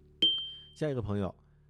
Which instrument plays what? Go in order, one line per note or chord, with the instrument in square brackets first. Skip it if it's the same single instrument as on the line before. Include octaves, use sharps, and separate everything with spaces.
[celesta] G7